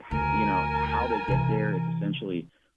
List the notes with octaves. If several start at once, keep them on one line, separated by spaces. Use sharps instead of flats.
D2 A#4 G#5
C3 E3